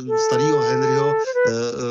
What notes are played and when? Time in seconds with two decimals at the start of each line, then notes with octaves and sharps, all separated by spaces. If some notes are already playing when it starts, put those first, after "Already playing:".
0.08 A4
1.26 C5
1.34 B4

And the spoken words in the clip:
starého Henryho e, e,